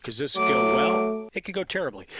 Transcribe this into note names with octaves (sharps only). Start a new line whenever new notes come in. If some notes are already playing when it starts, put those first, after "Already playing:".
F#3 A3 D6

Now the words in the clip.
Because this could go well? It could go terribly.